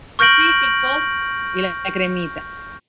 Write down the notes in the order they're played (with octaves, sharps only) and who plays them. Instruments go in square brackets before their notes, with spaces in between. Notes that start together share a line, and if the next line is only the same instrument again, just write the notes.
[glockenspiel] C#6 F6 G6 A#6 D7 F#7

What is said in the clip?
específicos. Y la cremita